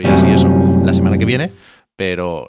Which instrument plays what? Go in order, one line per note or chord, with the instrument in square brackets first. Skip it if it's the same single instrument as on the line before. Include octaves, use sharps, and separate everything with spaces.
[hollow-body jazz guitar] F#2 A2 C3 F3 G3 C#4